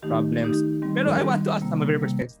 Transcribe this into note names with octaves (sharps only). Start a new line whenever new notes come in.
D#3 A3 D#4 G4
D#3 A3 D#4 G4
D#3 G3 C4
D#3 G3 C4
C3 G3 A#3
C3 G3 A#3